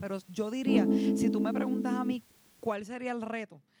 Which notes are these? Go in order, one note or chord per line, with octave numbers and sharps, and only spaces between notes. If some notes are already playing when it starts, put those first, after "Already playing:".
G#3 C4 C#4 E4 A4